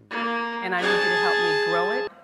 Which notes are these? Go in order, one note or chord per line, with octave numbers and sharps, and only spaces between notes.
A#3
G#4 A5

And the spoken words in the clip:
And I need you to help me grow it